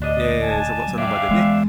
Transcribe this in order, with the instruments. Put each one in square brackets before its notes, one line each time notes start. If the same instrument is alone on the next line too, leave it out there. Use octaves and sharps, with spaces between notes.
[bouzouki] D4 D#5
[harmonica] G#5 A5
[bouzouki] D4 [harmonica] E5 F5 G5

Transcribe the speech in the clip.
でそこその場でね